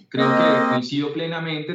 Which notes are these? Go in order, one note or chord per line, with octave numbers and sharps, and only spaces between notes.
A#3 C4 D#5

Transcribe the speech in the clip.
Creo que coincido plenamente.